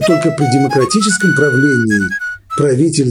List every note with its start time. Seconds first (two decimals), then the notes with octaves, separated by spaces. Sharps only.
0.02 D#5
0.09 E5
0.40 F#5
0.70 G#5
0.80 C#6
0.90 D#6
1.00 E6
1.10 F#6
1.20 F#6
1.90 G#6
2.00 F#6
2.10 G#6
2.20 F#6
2.51 E6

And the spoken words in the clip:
только при демократическом правлении правитель